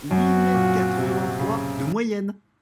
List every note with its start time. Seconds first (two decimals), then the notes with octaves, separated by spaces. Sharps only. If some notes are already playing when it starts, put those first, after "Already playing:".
0.11 F#2 F#3 C4 F#4
0.54 A#2
0.97 C3
1.39 C#3